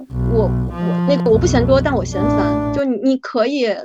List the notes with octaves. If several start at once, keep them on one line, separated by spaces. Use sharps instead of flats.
B1
F3
B1 F2
A1 D4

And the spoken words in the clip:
我我那个我不嫌多，但我嫌烦。就你你可以